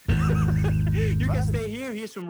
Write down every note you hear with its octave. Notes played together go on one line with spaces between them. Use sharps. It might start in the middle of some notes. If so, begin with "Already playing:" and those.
G#1 E2